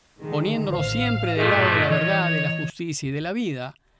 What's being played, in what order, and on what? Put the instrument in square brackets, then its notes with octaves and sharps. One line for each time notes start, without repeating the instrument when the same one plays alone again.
[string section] D3 D#3 G#3
[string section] A1 F5 F6 [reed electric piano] C5
[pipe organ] G2 A#2 A3 [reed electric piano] G#4 A4 [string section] D#5
[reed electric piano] E3 [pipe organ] C#5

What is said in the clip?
poniéndonos siempre del lado de la verdad, de la justicia y de la vida,